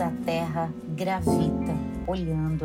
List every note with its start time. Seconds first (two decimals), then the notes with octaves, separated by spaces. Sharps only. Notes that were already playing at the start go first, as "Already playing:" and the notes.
Already playing: A#2 F#3 B3
1.26 C3 F3 A3 C#4 F4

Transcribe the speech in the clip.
a Terra gravita olhando